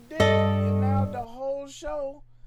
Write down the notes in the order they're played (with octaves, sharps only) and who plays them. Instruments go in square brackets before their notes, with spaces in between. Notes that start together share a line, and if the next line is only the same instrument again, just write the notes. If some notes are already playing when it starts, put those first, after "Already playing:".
[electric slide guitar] G2 D5 [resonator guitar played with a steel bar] A4 D#5